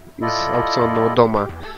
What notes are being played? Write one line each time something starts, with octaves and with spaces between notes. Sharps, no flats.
E4 F4 A4 D5 D#5